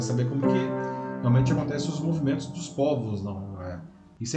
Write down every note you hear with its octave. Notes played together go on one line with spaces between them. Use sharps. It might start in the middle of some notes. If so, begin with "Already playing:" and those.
Already playing: A2 A4
C3 G3 C4
G1 F2 D3